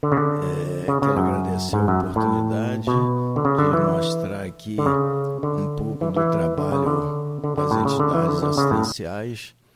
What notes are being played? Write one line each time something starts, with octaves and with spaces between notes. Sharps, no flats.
D3
C#3
D3
C#3
C#3
F#2
G#2
F#2
A2
B2
D3
C#3
D3
E3
D3
C#3
D3
E3
E3
D3
C#3
D3
D3
D3
A2
C#3
D3
E3
D3
D3
C#3
A2